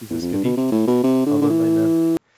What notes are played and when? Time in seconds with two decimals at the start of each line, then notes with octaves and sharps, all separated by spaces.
0.10 E2
0.22 F2
0.33 G2
0.44 B2
0.57 C3
0.72 A2
0.87 B2
1.03 C3
1.26 D3
1.41 D3
1.50 E3